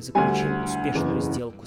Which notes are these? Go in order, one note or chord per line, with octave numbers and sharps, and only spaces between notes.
D2 D3 G3 G#5
F#1 E2 C#3